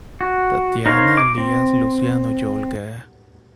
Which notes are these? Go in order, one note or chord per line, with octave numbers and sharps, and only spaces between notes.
F#4
D#4 A#4 C5 C#5 F5
D6
C4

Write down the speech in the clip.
Tatiana, Elías, Luciano y Olga.